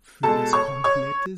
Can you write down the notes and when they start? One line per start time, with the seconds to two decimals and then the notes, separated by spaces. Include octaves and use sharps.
0.23 B2 G#3 A4 A5
0.53 C#5 C#6
0.84 C#5 C#6